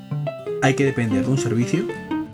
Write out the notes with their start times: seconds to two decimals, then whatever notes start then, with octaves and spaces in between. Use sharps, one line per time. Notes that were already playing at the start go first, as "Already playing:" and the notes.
0.11 D3
0.27 E5
0.46 G#4
0.65 G4
0.87 A4
1.11 C4
1.24 C#2
1.37 F4
1.62 G3
1.74 F4
1.89 A4
2.11 D#4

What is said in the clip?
hay que depender de un servicio